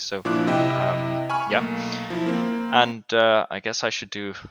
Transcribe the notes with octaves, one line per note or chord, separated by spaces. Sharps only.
A#2 F3 D4 E4 D6 F#6
C3 E4 D#5 E5 G5
G#5 B5 C#6 F6
B1 A3 A#3
F3 E4
A#3 C4